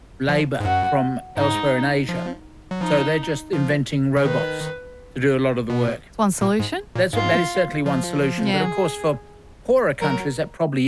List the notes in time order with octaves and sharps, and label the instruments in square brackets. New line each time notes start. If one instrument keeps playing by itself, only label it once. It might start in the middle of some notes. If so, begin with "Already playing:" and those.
[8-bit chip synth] F3
G#2
[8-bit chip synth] F#2 [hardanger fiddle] F#4
[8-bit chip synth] G#2 [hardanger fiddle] D#4
[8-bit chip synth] F3
F#3
[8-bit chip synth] F3 [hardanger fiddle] D#4
[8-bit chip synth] F3
C#3
[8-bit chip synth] D#3 [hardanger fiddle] B4
[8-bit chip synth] B2
A#2
G#2
A#2
[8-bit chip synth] G#2 [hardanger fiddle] F4
[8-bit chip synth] F3
[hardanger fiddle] G#4
[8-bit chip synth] F#3 [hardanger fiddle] A#4